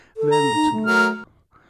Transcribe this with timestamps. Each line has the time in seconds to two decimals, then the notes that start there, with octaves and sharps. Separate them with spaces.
0.17 A4
0.32 A#5
0.55 D#4
0.73 A3
0.86 F#3 A#4 F6